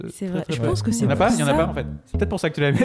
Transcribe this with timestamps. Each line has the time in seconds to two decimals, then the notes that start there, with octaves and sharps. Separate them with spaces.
0.73 G#2
0.91 A#3
1.30 A#3
1.54 D2
2.14 E2